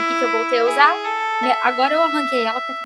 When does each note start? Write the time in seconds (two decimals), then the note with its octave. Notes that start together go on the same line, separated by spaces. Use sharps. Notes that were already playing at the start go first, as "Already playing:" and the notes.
Already playing: E4
0.65 G#4
1.04 A4
1.44 E5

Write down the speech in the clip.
aqui que eu voltei a usar, agora eu arranquei ela porque tá